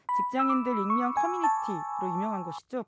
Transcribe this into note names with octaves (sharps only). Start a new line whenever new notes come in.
B5
E6
D6
C#6
G#5
A5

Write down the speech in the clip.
직장인들 익명 커뮤니티로 유명한 곳이죠.